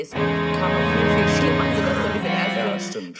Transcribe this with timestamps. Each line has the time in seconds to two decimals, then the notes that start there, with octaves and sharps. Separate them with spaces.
0.14 E2 G#2 C#3 G#3 A3 D#4
2.23 E3 F3 G3 C4 F4 F#4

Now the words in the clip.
es kam noch viel, viel schlimmer, sodass dann diese erste Ja, stimmt,